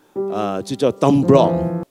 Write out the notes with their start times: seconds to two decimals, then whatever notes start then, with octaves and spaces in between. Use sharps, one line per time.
0.16 G3
1.23 F3
1.34 E3
1.45 F3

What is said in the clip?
呃就叫 dumb brown，